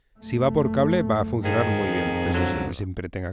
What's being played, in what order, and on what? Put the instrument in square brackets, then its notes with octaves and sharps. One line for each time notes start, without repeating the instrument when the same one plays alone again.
[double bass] F#1 A3
[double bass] G2 [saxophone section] D#3 F3 G#4
[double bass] F2
[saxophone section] D3 F3 F#3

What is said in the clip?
si va por cable va a funcionar muy bien, Eso sí, es que siempre tenga